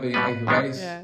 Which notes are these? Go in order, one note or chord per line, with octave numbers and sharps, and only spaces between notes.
B2 G3 B3 B4
F#2 D#3 G#3 B3 D4